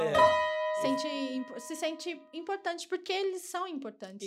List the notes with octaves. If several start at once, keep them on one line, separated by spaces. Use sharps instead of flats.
D#5 B5